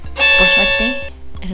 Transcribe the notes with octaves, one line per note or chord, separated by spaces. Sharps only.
C#5 A5